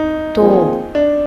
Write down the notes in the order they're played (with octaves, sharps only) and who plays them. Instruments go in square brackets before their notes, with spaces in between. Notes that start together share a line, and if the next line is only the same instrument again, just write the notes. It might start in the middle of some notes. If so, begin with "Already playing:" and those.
Already playing: [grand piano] D#4
[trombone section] A#2 F3 C4 F4 G#4
[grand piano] D4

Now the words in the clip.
と